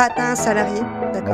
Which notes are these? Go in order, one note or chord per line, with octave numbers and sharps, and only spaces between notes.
A5
D#3 G5
E2 E5
B3 F#5
A2
B3 E5